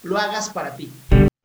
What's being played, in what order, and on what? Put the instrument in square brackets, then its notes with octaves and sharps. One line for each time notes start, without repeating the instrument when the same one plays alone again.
[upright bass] B2 [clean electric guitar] D3 G3